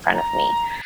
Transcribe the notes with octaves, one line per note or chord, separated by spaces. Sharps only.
A#5